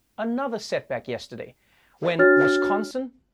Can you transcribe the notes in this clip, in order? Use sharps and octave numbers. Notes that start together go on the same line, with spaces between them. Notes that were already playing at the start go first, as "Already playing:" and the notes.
D4 F#4 C#5 F6 A6